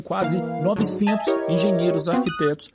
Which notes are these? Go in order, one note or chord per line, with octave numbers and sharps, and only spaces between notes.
E3 A#3 F5
G#2 D3 F#3
D#5 E5 G#5 A5
E4 G4 A#4 C#5 D#5
B3 C4 F4 F#4
D#6 F#6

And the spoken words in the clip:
quase 900 engenheiros, arquitetos